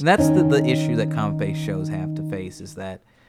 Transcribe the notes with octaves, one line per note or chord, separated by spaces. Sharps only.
D#3 C#4 D#4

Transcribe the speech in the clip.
And that's the the issue that comic based shows have to face is that